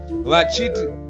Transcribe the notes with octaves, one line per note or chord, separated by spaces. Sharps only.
E4
F4
D5
E5
B4
A4